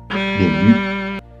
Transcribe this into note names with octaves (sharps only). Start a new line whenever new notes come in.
G3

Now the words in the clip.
领域。